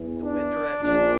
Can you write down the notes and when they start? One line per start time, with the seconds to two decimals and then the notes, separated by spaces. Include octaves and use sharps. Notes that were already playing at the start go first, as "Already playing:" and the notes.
Already playing: E2 E3
0.23 D4
0.82 A#1 A#2 D4